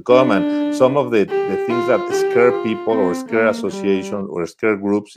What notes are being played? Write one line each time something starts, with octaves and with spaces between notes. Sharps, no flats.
D4
G4
F4
G4
F4
C4
A#3
G3